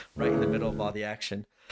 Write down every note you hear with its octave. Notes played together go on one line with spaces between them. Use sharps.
D2 C#3 E3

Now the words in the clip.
right in the middle of all the action.